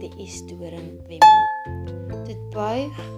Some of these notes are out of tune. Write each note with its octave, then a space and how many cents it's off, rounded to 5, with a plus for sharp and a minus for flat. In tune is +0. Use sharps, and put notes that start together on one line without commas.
A5 -35